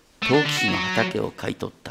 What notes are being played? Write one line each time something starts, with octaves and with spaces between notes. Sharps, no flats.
A3
D4
D3
F#4
F#3